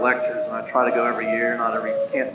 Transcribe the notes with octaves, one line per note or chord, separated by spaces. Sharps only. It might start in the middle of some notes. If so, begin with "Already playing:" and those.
Already playing: D#5
E5
D#5
C#5
C#5
C5